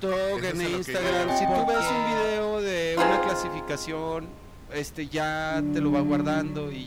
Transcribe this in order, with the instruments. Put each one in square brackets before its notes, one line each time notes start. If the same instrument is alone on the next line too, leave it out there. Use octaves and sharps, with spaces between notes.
[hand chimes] D6 A#6
F4 G4 C#5 E5 C6
C4 D#5 G5 G#5
A#5 E6 F6
D#5 A#5 B5
[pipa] G#3 C4 D#4 F4
[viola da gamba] D3 F#3 [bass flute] D4